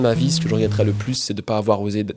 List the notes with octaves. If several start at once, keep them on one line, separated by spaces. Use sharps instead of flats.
E3
G#2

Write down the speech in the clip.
ma vie, ce que je regretterais le plus, c'est de ne pas avoir osé, de